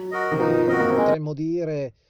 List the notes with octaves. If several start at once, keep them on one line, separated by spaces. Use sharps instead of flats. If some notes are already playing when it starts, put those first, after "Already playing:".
Already playing: F#3
F#4 A#4 D#5
D#3
F3 D#4
C4 F#4 A#4 D#5
A#3
G#3 C4